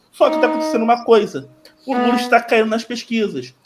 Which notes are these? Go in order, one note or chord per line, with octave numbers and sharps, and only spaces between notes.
D#4
B3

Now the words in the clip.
Só que está acontecendo uma coisa: o Lula está caindo nas pesquisas.